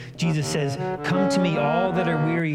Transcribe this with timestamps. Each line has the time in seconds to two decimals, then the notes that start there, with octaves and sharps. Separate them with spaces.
0.16 D#2
0.35 D#2
0.55 C#3
0.75 F#3
0.94 D3
1.14 C#4
1.33 G3
1.53 A#3
1.72 E2
1.92 A#3
2.11 B2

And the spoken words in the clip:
Jesus says, Come to me, all that are weary